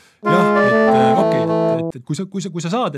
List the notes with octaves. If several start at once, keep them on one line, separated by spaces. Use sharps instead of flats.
G#3 F4
D5
A3
C4
E3 A3
A3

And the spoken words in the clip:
jah, et äh, okei okay,, et, et, et kui sa, kui sa, kui sa saad,